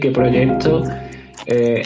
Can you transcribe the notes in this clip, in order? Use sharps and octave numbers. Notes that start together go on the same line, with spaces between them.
C2 F5
C3 G3
C2 F5
C3 G3